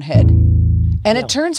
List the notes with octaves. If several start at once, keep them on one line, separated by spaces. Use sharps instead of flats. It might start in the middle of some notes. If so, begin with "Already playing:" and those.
A1 E2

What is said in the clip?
head. And Yeah. it turns